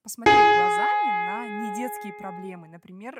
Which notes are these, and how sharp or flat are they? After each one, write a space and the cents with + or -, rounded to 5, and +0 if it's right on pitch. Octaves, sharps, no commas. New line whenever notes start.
G#4 +5